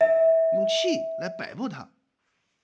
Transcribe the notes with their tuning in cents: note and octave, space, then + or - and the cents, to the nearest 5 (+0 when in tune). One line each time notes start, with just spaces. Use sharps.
E5 -20